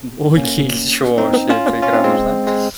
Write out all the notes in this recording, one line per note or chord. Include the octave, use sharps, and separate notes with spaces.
A#3 C#4
C4 D#4
C#4 F4
C#4 F4
C4 D#4
G#3 C4
G#3 C4